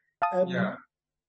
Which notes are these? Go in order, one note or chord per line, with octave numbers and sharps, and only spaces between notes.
F5 A5 D#6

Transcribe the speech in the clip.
Um, yeah.